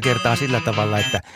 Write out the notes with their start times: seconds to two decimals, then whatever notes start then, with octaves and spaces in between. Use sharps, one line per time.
0.03 F#3 D#6 G#6 C7 E7 G7
0.26 F3
0.50 E3
0.73 D3
0.96 C3 D#6 G#6 C7 E7 G7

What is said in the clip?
kertaa sillä tavalla, että